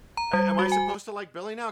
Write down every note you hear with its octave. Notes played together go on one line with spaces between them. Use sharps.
A#5
G3
F#4
G#5